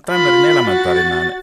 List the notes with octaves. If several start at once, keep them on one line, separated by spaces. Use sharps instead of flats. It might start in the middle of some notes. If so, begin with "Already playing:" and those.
F4 B5
F#4 A6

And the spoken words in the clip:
Tannerin elämäntarinaan